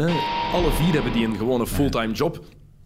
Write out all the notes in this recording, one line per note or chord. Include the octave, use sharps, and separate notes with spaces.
G#2 E3 G3 A5 A#5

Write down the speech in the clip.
Hè. Alle vier hebben die een gewone fulltime job.